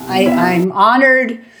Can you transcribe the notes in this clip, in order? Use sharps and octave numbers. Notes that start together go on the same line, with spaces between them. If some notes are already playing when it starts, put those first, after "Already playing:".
Already playing: C2
B2 B3
C2 E4 E5
B2 B3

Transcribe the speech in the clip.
I, I'm honored